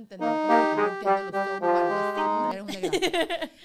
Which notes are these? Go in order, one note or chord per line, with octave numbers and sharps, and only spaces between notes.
A#3 D#4
A#3 G4
G#3 G4
G3 G4
G3 G4
F3 G4
G#3
D#4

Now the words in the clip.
entender como que estás volteando los ojos o algo así. Entonces un desgraciado.